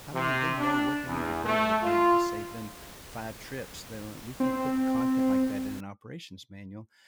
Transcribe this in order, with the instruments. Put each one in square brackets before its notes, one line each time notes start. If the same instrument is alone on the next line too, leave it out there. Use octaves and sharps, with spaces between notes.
[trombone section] C3
D4
E2
A3
F4
[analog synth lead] C4